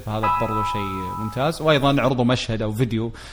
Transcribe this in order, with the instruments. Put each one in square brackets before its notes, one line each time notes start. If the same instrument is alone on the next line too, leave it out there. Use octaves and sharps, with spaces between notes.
[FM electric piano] G#5 B5 D#6 E6